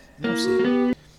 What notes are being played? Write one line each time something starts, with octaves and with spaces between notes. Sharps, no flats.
A#3 E4
F#4
A#3
B3 G4